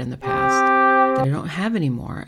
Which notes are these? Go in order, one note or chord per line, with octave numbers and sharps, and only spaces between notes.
C4 G4